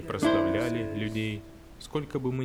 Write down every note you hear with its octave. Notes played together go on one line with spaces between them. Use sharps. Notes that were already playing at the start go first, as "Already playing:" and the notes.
D4 E4 C5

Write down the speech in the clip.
прославляли людей, сколько бы мы